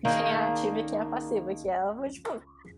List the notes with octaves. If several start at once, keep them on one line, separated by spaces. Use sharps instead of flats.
D#3 A#3 D4 G#4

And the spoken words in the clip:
Quem é ativa e quem é passiva? Que ela foi, tipo,